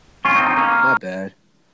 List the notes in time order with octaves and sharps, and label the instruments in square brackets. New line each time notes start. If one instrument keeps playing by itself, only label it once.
[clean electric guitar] C#4 F4 [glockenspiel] C#6
[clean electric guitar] C4 D#4
[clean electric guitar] C4 D#4 [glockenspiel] A#5
[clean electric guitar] A#3 C#4
[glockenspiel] F6